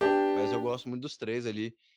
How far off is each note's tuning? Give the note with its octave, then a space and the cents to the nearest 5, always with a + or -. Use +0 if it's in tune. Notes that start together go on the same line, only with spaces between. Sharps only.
B3 +0 D4 -5 G4 +0